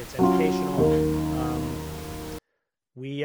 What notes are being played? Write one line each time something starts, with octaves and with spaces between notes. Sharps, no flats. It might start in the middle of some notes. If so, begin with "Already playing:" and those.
F#3 C#4 F4
D#2 D#3 A#3 D#4